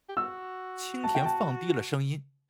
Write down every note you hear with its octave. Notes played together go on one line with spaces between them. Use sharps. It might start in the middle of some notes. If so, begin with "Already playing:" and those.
G4
F#4 E6
A5
G5
A5